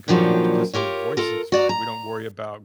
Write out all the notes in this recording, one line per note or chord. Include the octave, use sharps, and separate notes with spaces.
A#2 D3 D#3 F3 F#3 A#3
F4 G4 A#4 C#5
F4 A4 A#4
F#4 D5 A#5
A#5